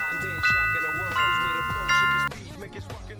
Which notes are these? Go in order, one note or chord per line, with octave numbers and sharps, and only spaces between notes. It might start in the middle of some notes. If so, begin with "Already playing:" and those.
Already playing: D#6 F#6 B6 E7
D#6 F#6 B6 E7
C6 F6 A6 C7 F7
C6 F6 A6 C7 F7